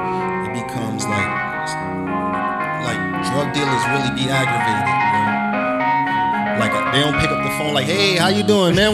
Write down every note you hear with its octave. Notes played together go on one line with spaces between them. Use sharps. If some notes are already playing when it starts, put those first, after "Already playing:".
Already playing: C2 F#3 F#4 A#4
C4
C3
C2
G#3
G#4
F#4
C4
F#4
D#3
F#2
G#3 F4
C4 F#4
D#3 F4
F#2 F#4
F3 F#4
A#3
G#4
C3 F#4 A#4
F5 G#5
C#2
F3
G#4 C5
A#3 F5 G#5
F#5 A#5
C3 F5 G#5
G#5 C6
C#2 F#5 A#5
F#5 A#5
G#3 F5 G#5
C4 D#5 F#5
C#3 F#5 A#5
C#2 F#5 A#5
G#3 F5 G#5
D#5 F#5
C4 C#5 F5
C5 D#5
C#3 C#5 F5
C#2 D#5 F#5
G#3
G#2
D#3
G#2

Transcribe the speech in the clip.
it becomes like, like drug dealers really be aggravated, bro. Like they don't pick up the phone, like, hey, how you doing, man?